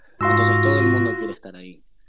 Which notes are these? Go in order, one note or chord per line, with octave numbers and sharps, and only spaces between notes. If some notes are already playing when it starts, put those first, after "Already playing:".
G#2 F4 F#4 F5 C6 E6